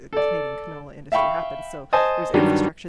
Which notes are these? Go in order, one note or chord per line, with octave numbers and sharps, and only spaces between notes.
A4 D5
E5 F5 G5 B5 C#6
C5 D#5 G#5 A5 D#6
G2 D#3 F#3 G3